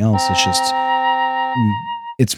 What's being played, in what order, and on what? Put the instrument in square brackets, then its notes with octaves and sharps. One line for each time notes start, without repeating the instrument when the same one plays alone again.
[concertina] C4 [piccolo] A#5